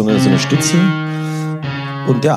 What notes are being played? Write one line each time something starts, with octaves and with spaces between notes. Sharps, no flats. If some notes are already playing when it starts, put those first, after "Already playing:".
C3
C#3
D#3
C#3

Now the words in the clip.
eine, so eine Stütze. Und ja,